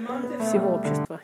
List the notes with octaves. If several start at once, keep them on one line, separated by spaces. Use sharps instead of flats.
B3
B3
A3
G3
D3